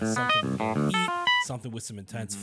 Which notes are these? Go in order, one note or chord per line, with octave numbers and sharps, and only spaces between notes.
A2
B3
D#5
C2
A2
D2
A4
F4
B5